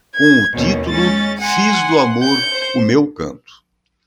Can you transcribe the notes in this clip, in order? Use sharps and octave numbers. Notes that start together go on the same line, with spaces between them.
G#6
D#2 B2 C#4
G#3 C#4 A6
F#5 G#5 C6
G6 C#7
C5